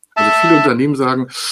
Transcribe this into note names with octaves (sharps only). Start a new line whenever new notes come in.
E5 A5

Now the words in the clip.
Also viele Unternehmen sagen,